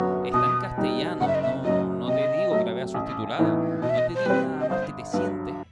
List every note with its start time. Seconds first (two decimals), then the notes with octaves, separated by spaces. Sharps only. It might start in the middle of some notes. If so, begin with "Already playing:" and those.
Already playing: G1 F#2 F#3 B3 F#4
0.33 B2 D#6
0.78 G3 D#4
1.21 F#1 F#5
1.28 E5
1.35 D#5
1.42 E5
1.64 F#2 F#3 D#5
2.08 C3 D#5
2.51 F#3 A3
2.94 A1
3.39 A2 E3 B3 D#4
3.82 B2 D#5
3.90 E5
3.98 D#5
4.15 C5
4.26 G3 C4 B4
4.61 D#5
4.69 G1 C5
5.13 G2 F#3 B4